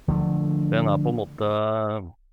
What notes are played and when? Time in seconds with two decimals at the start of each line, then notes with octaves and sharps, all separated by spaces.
0.08 D3 F3 A3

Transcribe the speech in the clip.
Den er på en måte